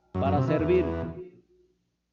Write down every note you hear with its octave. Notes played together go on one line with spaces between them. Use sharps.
F#2
F#2
C3
E3
E2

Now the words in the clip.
para servir,